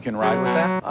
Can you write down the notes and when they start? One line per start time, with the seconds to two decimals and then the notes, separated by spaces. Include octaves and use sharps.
0.22 C#3 F#3
0.45 B2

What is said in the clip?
can ride with that? I